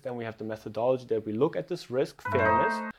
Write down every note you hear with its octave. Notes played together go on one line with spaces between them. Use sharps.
B4
A3
C5
D#4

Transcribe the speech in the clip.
then we have the methodology that we look at this risk mm-hmm. fairness